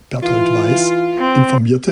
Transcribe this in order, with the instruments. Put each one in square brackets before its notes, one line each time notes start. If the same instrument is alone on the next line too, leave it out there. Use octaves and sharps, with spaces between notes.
[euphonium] E3 [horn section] F4
[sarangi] C4